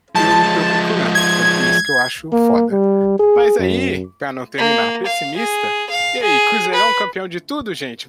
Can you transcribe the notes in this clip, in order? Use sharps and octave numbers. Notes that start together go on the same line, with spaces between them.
F3 G#3 A5
G#6
A#3
G3
G#4
F#2
A#3
F5
G#4
F5
G#4
B4